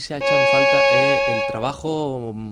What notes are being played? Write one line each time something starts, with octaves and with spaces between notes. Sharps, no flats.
C#5 G#5